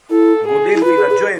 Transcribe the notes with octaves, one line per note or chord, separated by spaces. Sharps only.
E4 A4
G#4
E4
F4 B4
G#4
G#4